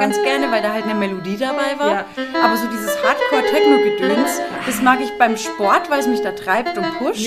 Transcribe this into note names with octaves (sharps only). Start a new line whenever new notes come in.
G#4
F4
E4
F4
E4
D4
C4
E4
D5
C5
B4
A4
G#4
G#4
C4
D4
E4
F4
G#4
A4
E4
F4
G#4
F4
E4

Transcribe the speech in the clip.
ganz gerne, weil da halt eine Melodie dabei war. Ja. Aber so dieses Hardcore-Techno-Gedöns, das mag ich beim Sport, weil es mich da treibt und pusht.